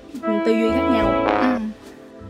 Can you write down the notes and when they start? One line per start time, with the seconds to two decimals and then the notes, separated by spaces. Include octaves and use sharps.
0.23 E4
0.62 A3 B3 C#4
1.25 G#2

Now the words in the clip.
tư duy khác nhau ừ.